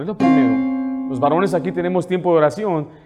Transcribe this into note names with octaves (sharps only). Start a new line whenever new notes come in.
C4 C#4 F5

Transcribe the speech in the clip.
Es lo primero. Los varones aquí tenemos tiempo de oración